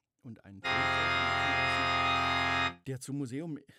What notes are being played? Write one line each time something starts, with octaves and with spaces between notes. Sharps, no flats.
F2 C3 G#4 F5 D#6 A#6